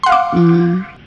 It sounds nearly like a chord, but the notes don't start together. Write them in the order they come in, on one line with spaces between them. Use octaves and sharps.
C6 F#5 F5 D6